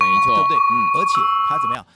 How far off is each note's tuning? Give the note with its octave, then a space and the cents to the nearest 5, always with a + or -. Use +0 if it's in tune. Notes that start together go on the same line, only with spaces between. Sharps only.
C#6 +5
C#6 +45
E6 -5